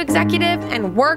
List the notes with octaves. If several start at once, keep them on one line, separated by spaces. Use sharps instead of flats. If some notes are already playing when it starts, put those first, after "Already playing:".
G#2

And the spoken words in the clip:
executive and we're